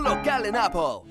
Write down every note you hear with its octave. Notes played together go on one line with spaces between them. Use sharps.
C#3 G#3 C#4 G5
F5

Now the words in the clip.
local en Apple.